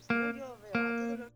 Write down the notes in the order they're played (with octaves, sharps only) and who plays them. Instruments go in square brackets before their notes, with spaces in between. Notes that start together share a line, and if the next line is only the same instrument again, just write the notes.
[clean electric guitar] A#3
A#3